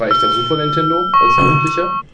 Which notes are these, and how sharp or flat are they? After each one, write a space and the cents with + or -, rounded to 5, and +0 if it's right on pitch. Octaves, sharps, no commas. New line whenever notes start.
E6 +40
C#6 -15